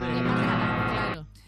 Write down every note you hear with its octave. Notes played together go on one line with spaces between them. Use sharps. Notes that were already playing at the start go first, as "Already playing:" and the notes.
Already playing: B2
F3
G#2
A1
A1